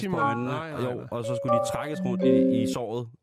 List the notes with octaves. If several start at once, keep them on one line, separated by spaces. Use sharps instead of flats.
G#5 C#6 F6
C#5
C#5 D5 G5 D6
F#3
C4 G4 C5 C#5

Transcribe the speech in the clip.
Simon. på øjnene. Nej, nej, jo, nej. og så skulle de trækkes rundt i, i såret